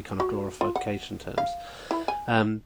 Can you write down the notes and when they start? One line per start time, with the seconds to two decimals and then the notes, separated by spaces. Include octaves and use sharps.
0.20 F#4
0.61 F4
0.76 F#5
1.38 F5
1.91 E4
2.08 G#5